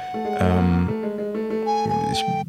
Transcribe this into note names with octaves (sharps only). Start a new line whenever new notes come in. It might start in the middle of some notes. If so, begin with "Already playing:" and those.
Already playing: F#5
A3
G#3
A3
A#3
A#3
A3
G#3
G#3
A3
A3
G#5
G#5
G5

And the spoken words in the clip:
ähm, ich,